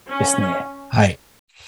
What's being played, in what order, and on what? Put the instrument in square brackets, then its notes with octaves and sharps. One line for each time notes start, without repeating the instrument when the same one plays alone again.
[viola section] C#4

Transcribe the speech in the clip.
ですね。はい。